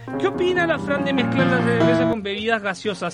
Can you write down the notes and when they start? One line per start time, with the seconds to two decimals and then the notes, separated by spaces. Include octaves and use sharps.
0.07 C4
0.13 C#3 C#4
0.34 E2
0.55 E3
0.76 G2
0.97 F3 C#4
1.18 A#2
1.39 F3
1.59 A#2
1.80 E3 E4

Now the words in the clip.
¿Qué opina la Fran de mezclar la cerveza con bebidas gaseosas?